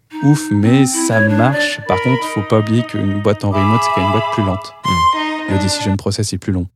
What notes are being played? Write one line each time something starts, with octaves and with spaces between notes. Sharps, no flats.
D#4
C4
E4
C#5
D4
D5
A#4 B5
D#4
G#4 E5 B5 D6
C6
D#4
D4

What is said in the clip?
ouf, mais ça marche. Par contre, faut pas oublier qu'une boîte en remote, c'est quand même une boîte plus lente. Hmm. Le decision process est plus long.